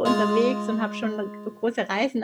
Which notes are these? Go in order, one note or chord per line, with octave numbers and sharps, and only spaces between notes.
G#3 F4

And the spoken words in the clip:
unterwegs und habe schon große Reisen